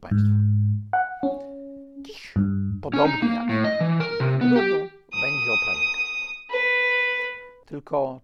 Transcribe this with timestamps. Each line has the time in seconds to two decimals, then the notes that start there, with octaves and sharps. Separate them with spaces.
0.11 G#2
0.93 F#5
1.23 C#4
2.36 G2
2.93 C#4
3.06 D#4
3.22 A#3
3.49 A2
3.64 D#5
3.81 E3
4.00 A#4
4.20 C3
4.41 B3
4.56 G4
5.14 D#6
6.50 B4